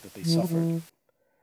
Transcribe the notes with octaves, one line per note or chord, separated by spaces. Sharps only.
E3
F#3
E3